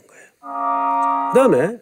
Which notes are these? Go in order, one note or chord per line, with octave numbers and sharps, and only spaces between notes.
A3 C#4 F5 A#5 D6 D#6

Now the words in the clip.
거예요. 그 다음에